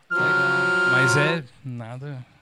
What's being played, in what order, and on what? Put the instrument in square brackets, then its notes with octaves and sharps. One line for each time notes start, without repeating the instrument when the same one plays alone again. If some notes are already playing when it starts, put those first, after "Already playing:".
[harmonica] F3 F#3 F6